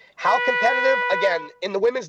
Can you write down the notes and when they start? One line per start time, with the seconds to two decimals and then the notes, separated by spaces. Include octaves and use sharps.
0.24 B4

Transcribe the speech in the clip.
How competitive? Again, in the women's